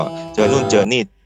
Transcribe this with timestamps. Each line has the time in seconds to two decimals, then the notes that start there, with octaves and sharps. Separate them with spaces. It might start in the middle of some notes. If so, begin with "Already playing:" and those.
Already playing: E3
0.38 A1 G2 G3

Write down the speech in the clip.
เจอนู่นเจอนี่